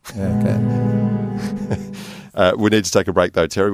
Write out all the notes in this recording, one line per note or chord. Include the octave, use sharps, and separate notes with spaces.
A#1 A#2 D3 G3 G#3 B3